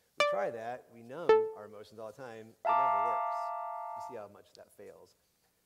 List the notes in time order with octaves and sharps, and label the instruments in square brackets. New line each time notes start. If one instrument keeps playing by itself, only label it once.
[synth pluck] D5
A4
[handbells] E5 F5 A5 A#5 D6